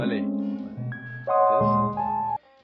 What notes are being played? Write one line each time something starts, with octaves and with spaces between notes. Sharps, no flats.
G#3 A3 C4 C#4
B2
G#6
C#5 D#5 F#5 C6 D#6
D2 A#2 G#3 C6
G#5 A5